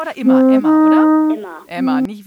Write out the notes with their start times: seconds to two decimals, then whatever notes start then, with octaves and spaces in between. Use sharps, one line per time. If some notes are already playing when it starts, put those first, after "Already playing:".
0.24 C4
0.63 D#4
1.77 C4